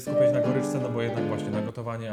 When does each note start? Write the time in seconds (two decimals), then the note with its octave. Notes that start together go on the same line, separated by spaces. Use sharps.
0.07 D3 G3 D4 D5
0.16 D#5
0.24 D5
0.33 D#5
0.42 D3 G3 B3 D4 G#4
0.80 B2 G3 D4
1.08 G4
1.16 D3 G#3 B3 F4
1.53 F3 C4 D#4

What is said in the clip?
skupiać na goryczce, no bo jednak właśnie na gotowanie